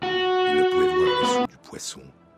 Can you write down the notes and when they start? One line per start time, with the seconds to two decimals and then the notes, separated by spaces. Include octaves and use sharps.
0.03 F#4
1.07 B4
1.23 B3 B4